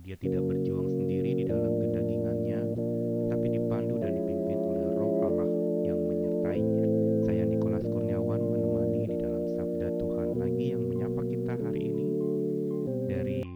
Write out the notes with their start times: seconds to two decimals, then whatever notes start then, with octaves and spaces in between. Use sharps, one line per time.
0.23 C#3 F#3 A#3
1.50 A2 F3 A#3 D4
2.75 A#2 F3 A#3 D4
4.01 F3 G#3 C#4 E4
5.28 F3 A3 D4
6.55 A2 E3 A3 C4
7.81 A2 F3 A#3 D4
9.07 F3 A#3 D4
10.34 B2 F#3 A#3
11.59 D3 F#3 A3
12.86 B2 G3 C4